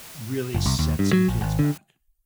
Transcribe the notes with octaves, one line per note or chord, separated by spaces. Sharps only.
F#1
C2
D#2
G2
F#3
A#1
G#1
D3